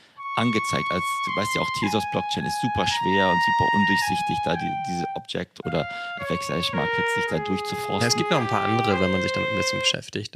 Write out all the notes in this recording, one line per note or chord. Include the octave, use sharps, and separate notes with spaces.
C#6
C6
G#5
G#5
A#5
G#5
G5
F5
C#5
A#4
G#4
G4
C5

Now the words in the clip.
angezeigt. Als du weißt ja auch, Tesos Blockchain ist super schwer und super undurchsichtig, da die, diese Object oder FXH Marktplätze sich da durchzuforsten. Ja, es gibt noch ein paar andere, wenn man sich damit ein bisschen beschäftigt.